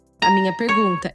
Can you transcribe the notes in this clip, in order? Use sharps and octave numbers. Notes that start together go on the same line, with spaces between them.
A#5
C#5